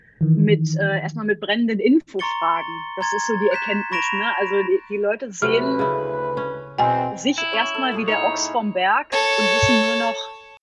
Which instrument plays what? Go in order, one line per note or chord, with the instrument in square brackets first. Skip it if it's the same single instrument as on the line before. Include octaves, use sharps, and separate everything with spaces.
[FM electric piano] D#3 E3
[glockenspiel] A#5 C6 C#6 A6 C#7 G7
A#5 C6 G#6 A6
F#6 G6 B6 E7
B5 C#6 A#6 D7 E7 F7
[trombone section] D2 B4 [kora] C3 F#3 A3 [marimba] F6
[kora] C#3 E4
C#4
[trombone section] E2 C4 [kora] B2 [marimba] G5 G#5
[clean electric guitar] E4
[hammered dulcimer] C#4
A4
A#2 G#4 A5
[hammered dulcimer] D#4 E4 [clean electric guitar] C#5
[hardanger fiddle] A4 C#5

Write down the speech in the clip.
mit äh, erstmal mit brennenden Infofragen. Das ist so die Erkenntnis. Ne? Also die, die Leute sehen sich erstmal wie der Ochs vom Berg und wissen nur noch,